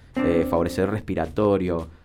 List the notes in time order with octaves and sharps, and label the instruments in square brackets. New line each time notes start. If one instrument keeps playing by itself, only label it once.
[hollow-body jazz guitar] C4 D4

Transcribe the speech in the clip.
eh, favorecedor respiratorio,